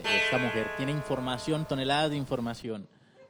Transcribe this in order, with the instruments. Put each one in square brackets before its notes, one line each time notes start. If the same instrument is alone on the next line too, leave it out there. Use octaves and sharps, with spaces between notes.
[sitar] G#3 A3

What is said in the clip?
Esta mujer tiene información, toneladas de información.